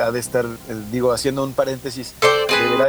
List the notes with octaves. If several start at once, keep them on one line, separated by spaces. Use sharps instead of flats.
A4 C5 D5 G5
C4 G#4 B4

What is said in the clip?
ha de estar, eh, digo, haciendo un paréntesis, deberá